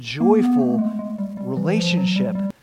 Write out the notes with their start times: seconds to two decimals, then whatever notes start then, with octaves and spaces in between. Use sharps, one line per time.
0.20 A#3
0.40 B3
0.59 A3
0.79 G#3
0.99 G#3
1.18 G3
1.37 G3
1.57 E3
1.77 F3
1.92 F3
1.97 F#3
2.16 G3
2.35 G3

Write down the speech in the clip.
joyful relationship